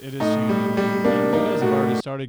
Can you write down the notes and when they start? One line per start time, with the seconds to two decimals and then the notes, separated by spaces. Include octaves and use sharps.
0.20 A2 D#4
0.49 G3
0.77 G3
1.04 A#3 D4
1.33 A#3 D#4
1.61 A2 F#4